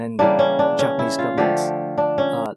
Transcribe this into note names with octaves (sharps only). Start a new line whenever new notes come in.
C#3 E3 G3 A#3 D4
C#4
D4
C#4
E4
F4
D3 F3 A3 G4
D4
C#4